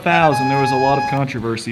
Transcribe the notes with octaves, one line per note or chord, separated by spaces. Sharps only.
F#5
G5
G#5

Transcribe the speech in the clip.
fouls and there was a lot of controversy.